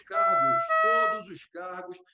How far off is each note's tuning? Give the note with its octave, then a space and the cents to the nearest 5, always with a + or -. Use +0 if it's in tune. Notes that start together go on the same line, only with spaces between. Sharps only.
E5 +25
E5 -45